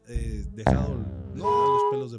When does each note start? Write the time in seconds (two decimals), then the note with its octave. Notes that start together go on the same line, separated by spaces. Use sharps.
0.15 G#1 C#2 G#2
0.66 C2 F2 G#2 F#3
1.44 G#4 B5